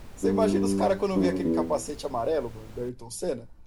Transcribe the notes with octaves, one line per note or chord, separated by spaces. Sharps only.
G2
G2
F#2
E2